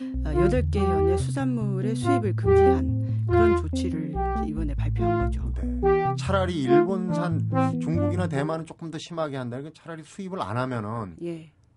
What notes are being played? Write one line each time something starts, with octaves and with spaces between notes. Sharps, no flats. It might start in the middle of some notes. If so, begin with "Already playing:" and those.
Already playing: C4
B1
D3 F4
E2
G3 G4
E2
C3
C3
C3
B3
A2 F4
A2
E2 G4
C4
A2
A2
E2 F4
E2
C4
F3
B1 G4
A3
A1
A2
A3 F4
B1
B1
B3
E3 G4
C3
F2
G3
A3 F4
A3
E3 D4
A2
E3 C4
B3
G2 D4
E3
G4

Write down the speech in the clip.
여덟 개 현의 수산물의 수입을 금지한 그런 조치를 이번에 발표한 거죠. 네. 차라리 일본산 중국이나 대만은 조금 더 심하게 한다니까 차라리 수입을 안 하면은 예.